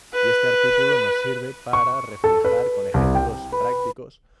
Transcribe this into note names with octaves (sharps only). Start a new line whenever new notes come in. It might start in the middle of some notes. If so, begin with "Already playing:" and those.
B4
C#6
A4
B4
C2
G5
B4